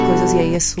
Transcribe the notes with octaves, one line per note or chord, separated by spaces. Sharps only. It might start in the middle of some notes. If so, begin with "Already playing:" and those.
Already playing: B2 G3 D4 F#4 A4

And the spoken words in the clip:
coisas e é esse